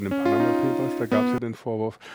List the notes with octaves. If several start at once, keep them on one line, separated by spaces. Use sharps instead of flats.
C#4
F4
D#4
B3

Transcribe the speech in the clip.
den Panama Papers, da gab es ja den Vorwurf,